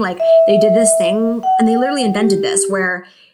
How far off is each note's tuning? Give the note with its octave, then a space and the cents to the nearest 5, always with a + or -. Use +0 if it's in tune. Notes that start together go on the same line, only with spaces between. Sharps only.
E5 -10
F#5 +30
G4 +0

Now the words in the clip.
like they did this thing and they literally invented this where